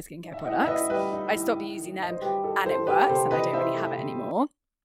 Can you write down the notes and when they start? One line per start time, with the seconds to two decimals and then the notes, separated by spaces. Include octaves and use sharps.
0.24 D#4
0.34 E5
0.45 A2 D#5 F#5
0.63 E5
0.67 A2 B4 D#5
0.89 G3 B4 D#5
1.12 D#4
1.33 A2
1.56 D#4
1.77 D#3
1.99 D#3 D#5
2.11 C5
2.22 G3 G4 B4
2.43 D#4 A4
2.66 D#3 A4 C5
2.87 A3 G4 B4
3.09 C3 A4 C5
3.31 C3 B4 D#5
3.54 E3 C5 E5
3.75 A3
3.97 C3